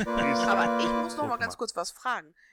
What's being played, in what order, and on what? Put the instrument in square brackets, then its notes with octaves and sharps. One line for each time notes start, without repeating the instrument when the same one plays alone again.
[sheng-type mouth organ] A#3 F4 B4 D5 D6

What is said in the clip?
Aber ich muss noch mal ganz kurz was fragen.